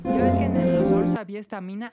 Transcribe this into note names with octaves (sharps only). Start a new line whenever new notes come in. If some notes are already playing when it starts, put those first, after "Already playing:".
G#3 B3 C4 F4
F#2 A3 B4 D#5 F5
E3 F3 A3 C4 D#4
F3 D4 G4